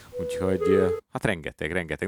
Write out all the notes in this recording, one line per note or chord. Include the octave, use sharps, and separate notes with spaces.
B4
G#4 A4